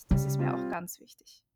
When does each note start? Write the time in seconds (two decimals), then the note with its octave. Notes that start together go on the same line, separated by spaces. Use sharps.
0.10 C#3 G3
0.39 C4 F4